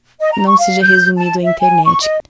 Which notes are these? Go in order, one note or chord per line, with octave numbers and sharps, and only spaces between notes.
D#5
A#5
C#6
F5
G6
A5
E5
G#5
C#6
D#5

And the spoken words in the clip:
não seja resumido à internet.